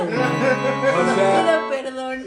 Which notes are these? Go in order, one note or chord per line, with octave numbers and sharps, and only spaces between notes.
C#3 G#3 C#5 B5 C#6 B6
A#3 F#4 A4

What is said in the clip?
güey. O sea. Pido perdón.